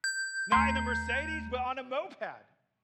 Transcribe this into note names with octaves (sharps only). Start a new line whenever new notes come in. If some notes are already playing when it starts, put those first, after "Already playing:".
G6
D#2 A3 A#5 C6 B6 C7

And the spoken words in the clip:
Not in a Mercedes, but on a moped.